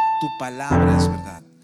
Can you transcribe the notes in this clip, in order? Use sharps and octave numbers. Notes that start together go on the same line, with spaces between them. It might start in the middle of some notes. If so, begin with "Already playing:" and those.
Already playing: A5
F1 F2 D3